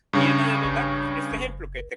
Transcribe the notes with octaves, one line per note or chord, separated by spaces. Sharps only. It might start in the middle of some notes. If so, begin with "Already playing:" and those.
G2 C#3
G#1
F#1